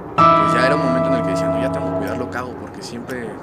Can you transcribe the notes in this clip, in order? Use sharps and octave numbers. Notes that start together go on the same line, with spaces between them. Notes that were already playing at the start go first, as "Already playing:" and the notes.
F#2 E3 D#4 E4 E5 D6 E6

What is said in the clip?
pues ya era un momento en el que decía, no, ya tengo que cuidar lo que hago porque siempre